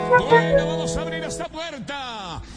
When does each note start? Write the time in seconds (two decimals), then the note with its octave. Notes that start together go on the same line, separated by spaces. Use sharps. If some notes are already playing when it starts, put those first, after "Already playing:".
Already playing: E3 G#3 F#4
0.09 B4
0.29 E3 A#4
0.50 C#5